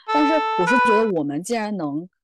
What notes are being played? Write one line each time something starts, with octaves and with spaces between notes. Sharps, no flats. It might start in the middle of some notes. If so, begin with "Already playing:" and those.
A4
B4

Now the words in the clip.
但是我是觉得，我们既然能